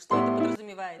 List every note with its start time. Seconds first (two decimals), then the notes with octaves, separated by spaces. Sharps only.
0.11 A2 G3 B3 E4 C6
0.40 E4